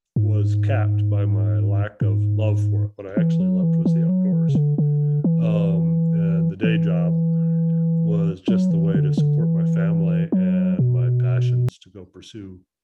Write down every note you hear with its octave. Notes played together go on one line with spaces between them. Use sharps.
G#2
G#2
E3
F#3
E3
E3
F#3
E3
C#3
D3
D3
E3
E3
F#3
E3
D3
D3
E3
F#3
B2